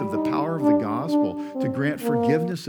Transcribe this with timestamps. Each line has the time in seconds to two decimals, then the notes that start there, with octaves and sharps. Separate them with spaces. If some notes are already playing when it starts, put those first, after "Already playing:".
Already playing: G3
0.13 D#4
0.60 D4
1.08 D4
1.55 C4
2.02 A#3